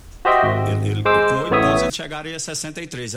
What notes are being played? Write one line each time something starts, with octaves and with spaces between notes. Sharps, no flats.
F#4 G4 C5 D#5 E5 G5
G#1
G#3 C5 D6 E6
A1 A2 B3 C#5 E5 D#6